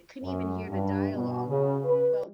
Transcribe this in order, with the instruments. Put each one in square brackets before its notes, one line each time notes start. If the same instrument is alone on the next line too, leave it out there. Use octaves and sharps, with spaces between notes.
[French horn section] F#2
G2
B2
C#3
B4